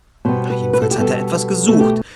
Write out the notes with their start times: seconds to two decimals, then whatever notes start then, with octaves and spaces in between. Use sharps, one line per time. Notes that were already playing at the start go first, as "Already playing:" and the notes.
0.25 B2 G3 B3 C5
0.50 B4
0.73 B4
0.82 A4
0.91 G4
0.97 B2 G3 B3 A4
1.68 B2 A3 A4
1.80 G4